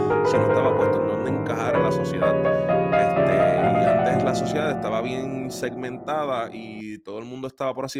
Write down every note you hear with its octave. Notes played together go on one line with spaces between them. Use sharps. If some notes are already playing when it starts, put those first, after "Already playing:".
Already playing: A1 G2 D#3 F#4 G#4
G#4 A#4
B4
A1 G2 D#3 A#4 C5
A#4 C5
A4 B4
B4
A1 G2 D#3 A#4 C5
A1 G2 D#3
D5
D#2 C#3 F3 B4 C#5
D#2 C#3 F3 C#5 D#5
C#5 D#5
D#2 C#3 F3 D#5 F5
D#5 F5
D#2 C#3 F3 D5 E5
E5
D#5 F5
F#5
B1 A2 F3 D#5 F5
D#5 F5
D5 E5
E5 F#5
B1 A2 F3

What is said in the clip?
si no estaba puesto en dónde encajar en la sociedad. Este, y antes la sociedad estaba bien segmentada y todo el mundo estaba, por así